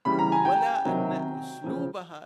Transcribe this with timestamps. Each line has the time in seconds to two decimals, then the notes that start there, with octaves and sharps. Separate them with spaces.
0.05 C#3 E3 G3 B5
0.19 A#5
0.32 G#5
0.45 G5
0.85 C3 D#3 F#3
1.64 C#3 F3